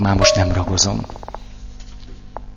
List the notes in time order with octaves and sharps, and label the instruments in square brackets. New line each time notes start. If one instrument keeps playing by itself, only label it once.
[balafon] D5 D#5 C#6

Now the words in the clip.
már most nem ragozom.